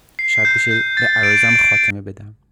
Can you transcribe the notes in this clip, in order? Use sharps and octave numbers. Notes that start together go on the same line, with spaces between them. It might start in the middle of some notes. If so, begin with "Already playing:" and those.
C7
G6
G6
A6
D7
D7